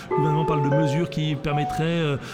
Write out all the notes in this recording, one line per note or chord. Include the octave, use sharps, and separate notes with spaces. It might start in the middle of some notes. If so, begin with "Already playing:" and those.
F#4 G#4 A5
A4
C#5
F#5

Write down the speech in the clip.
gouvernement parle de mesures qui permettraient euh,